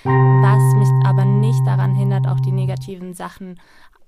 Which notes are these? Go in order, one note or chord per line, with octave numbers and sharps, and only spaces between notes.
C3 G5 A#5 C6 A#6